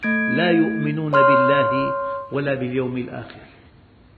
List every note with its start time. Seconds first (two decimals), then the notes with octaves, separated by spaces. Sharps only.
0.03 A3 G#6 D7
1.13 C#5 C6 F6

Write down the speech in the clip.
لا يؤمنون بالله ولا باليوم الآخر.